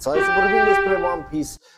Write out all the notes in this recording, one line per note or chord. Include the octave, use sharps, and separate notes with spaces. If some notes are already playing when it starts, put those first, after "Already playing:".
G4